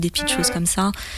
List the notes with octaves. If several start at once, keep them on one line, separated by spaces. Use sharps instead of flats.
D4
C4
B3